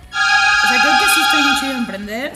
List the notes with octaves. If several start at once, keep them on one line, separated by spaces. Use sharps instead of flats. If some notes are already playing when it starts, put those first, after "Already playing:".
G5 G#5 D#6 F6 G#6